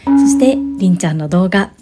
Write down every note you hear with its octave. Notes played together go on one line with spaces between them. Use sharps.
C#4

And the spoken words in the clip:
そしてりんちゃんの動画。